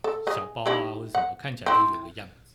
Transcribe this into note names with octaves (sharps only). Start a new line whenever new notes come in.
A4
G#4 D#5
D#4 E4 G4
F#5
C4 E4